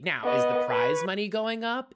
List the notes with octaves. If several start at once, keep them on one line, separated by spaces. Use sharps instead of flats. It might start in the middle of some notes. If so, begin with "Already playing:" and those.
B3 D#5
B4 C#5